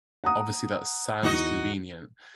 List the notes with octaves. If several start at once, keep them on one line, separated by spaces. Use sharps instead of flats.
F#5 A#5 D#6
E2 D#4 F#4 D#5